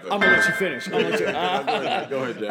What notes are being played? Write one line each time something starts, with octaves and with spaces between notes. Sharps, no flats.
G6 A6 C7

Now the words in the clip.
To that. I'm gonna Go let you finish. I'm let you, uh, Go ahead, go ahead, Jack.